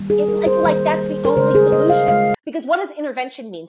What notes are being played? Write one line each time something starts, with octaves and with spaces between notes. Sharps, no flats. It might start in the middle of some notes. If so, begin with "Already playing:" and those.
Already playing: D#3 G3 A#3
G#4
A#4
C5
D#3 G3 A#3
A#4
C#3 G#3 C5
G#4
D#5
F5
C#3 G#3 F5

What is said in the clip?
It, like, like that's the only solution. Because what does intervention mean?